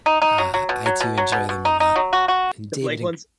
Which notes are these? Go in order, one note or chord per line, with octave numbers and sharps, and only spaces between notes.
D#4
D#4
F#3
F#3
B2
F#3
B2
F#3
B2
B2
D#4
D#4
F#3
F#4
F#4